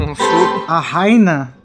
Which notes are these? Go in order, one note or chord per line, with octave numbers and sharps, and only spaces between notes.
A3 C4 G4 B4